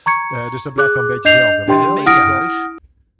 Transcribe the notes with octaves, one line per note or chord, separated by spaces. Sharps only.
A#5 C#6 G#6 C#7
G#4 D6 F#6
D4 D#5 G6 C7 F7
D4 G4 G5 C6
E4 F#5 D#6 F6 A#6 D7